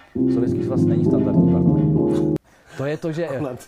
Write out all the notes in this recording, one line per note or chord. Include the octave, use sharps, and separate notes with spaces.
C2 C3 G3 C4 F4
A#1 G#2 G3 C#4 F4
G#1 G#2 F3 C4 F4
C2 C3 D#3 G#3 D#4
F1 F2 C#3 F3 A#3
D#2 C#3 G#3
D#2 D#3 G#3 C#4 F4